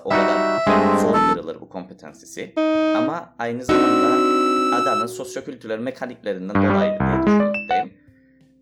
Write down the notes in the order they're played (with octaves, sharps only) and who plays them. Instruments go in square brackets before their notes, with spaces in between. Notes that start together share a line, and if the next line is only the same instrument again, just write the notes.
[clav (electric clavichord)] G3 D#4 F#4 [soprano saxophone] E5
[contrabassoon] G2 [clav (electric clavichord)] G#3 A3 D#5 [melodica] C4
[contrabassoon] E1 [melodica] A4
[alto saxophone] D#4
[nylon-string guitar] C4 D4 D#4 [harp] F#4 [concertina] E6
[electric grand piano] G2
G3
D#5
C2
E4
G#3
D5
E7
F#5